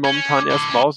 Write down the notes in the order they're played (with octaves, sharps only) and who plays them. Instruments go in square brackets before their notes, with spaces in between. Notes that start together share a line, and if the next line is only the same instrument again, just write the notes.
[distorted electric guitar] C#4 [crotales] G#6
[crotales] D6
[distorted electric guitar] A2 D3
C#2 C#4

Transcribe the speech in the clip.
momentan erstmal aus.